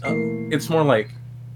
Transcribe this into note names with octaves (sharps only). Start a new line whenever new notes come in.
E3 A3 A#3 C7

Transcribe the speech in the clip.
uh, it's more like